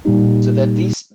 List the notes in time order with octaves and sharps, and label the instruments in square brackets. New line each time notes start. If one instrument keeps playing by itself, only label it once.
[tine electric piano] A#2 G3 A#3 D#4 G4